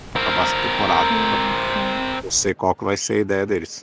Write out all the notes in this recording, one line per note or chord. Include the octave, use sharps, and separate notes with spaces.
C4 A#4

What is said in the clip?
Pra acabar essa temporada. Então, Sim, sim. não sei qual que vai ser a ideia deles.